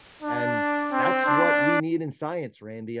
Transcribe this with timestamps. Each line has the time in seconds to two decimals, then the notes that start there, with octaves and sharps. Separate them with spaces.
0.22 D4
0.92 C4
1.27 D4